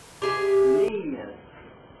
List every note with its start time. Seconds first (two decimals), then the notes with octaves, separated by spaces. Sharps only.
0.22 G4 G#4 E5